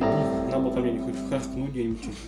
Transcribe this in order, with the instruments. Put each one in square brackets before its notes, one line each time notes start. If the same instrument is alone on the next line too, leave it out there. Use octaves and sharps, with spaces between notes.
[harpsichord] C2 A2 [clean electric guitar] C4 A#5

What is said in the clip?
Не знаю. Надо было там где-нибудь харкнуть где-нибудь.